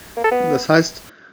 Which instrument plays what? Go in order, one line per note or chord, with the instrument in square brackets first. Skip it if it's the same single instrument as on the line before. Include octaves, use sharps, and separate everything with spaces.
[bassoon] A#3
A4
B3